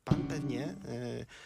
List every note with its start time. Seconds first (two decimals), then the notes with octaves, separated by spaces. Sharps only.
0.11 D3 G3 C#4 D4